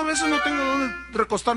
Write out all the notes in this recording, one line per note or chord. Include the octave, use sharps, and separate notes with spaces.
G5
A#4
D5
F#5
F4